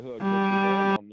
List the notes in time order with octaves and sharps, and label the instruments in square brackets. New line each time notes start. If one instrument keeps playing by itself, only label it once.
[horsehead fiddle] G3